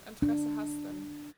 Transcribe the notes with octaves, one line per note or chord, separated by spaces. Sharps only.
D4